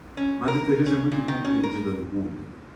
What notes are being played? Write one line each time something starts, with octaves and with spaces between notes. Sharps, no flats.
C#4
A#4
C#4
A#2
D#3
C#4
A#4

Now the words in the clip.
Madre Teresa é muito incompreendida no mundo,